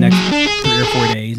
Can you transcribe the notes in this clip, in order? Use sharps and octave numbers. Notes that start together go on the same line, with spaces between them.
F#3 G#4
D4
G#4
A4
G#4 A4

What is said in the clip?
next three or four days